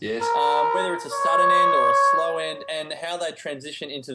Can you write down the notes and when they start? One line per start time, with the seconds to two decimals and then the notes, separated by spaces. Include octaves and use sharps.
0.21 A#4
1.12 C#5